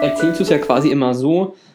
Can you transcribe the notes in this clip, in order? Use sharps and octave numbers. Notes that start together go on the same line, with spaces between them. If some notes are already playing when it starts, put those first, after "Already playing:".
Already playing: D4 E5
B4
A4
D4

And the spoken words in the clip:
erzählst du es ja quasi immer so,